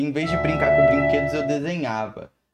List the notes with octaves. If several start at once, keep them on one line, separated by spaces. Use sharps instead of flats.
D2 A#2 D3 E5